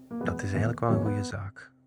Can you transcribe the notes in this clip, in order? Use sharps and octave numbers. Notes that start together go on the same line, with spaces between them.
A#3
E2 B2 G#3 B3
E2 D#3 A#3
E2 D#3 F#3 A#3 C#4
B3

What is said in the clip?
dat is eigenlijk wel een goede zaak.